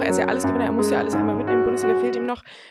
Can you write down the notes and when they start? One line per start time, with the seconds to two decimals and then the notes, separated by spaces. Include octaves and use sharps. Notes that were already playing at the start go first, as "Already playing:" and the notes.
Already playing: F#2
0.09 F#3
0.44 F#2
0.79 G#3
1.13 G#2
1.47 F#4
1.83 F#4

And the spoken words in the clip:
Er ist ja alles Gewinner. Er muss ja alles einmal mitnehmen. Bundesliga fehlt ihm noch.